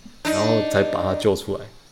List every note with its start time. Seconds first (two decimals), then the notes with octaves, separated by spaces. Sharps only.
0.25 D4 D#4